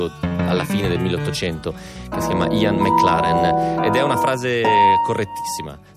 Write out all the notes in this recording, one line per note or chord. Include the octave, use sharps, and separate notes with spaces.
F2
F2
D3
G3
B1
B2
D3
A#2 D#3 E3 G#3
A#5 B5
E3 G3 F#4
D#3 B3 F5 D6
A#4
A#5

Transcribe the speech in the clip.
scritto alla fine del 1800 che si chiama Ian McLaren ed è una frase correttissima.